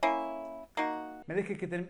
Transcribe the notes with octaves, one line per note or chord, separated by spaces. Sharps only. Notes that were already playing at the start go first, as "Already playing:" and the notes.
A#3 C#4 E4
A#3 D#4 F#4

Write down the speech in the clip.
¿Me dejas que,